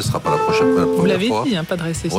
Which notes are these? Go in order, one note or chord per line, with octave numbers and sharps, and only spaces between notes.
A4
A4
A3
C4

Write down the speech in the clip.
Ce sera pas la prochaine. La vous l'avez dit, hein, pas de récession.